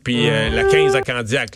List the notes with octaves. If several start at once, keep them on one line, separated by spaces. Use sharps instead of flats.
D3
G4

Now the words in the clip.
puis euh, la 15 à Candiac.